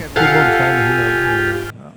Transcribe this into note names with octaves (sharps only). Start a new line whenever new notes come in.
F4 G4 A4 F5 F#5 G#5